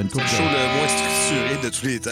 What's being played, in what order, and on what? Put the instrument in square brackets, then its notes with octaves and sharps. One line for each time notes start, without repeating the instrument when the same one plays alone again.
[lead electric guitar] G4 D#5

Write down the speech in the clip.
C'est le de- show le moins structuré de tous les temps.